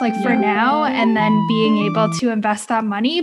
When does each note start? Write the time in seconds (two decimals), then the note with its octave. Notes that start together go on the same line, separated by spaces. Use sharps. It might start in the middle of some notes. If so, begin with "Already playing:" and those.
Already playing: G5
0.09 A3
0.25 C4
0.40 G4
0.55 A3 F5
0.72 A3
0.87 C4 A5
0.97 B5
1.02 G4 A5
1.19 E3 B5
1.34 E3
1.50 A3 C6
1.65 D4
1.81 E3 D6
1.96 E3